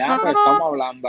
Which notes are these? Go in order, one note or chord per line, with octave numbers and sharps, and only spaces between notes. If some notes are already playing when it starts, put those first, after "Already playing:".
C4
A4
D4
G#4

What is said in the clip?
ah, pues estamos hablando